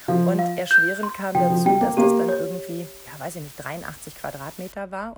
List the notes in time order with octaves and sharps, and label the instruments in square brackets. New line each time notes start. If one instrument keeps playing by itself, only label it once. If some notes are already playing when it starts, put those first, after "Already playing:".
[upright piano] F3 [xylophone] F5
[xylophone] F5
G6
C6
[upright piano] F3 [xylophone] G5
[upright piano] F3
[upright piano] G3 [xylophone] G5
[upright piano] A#3
[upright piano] A#3 [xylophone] G4
[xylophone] C#5